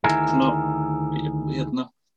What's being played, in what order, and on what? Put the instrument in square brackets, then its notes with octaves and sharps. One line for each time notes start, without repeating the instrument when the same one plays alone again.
[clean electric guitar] D2 D#3 E4 G#4 A#4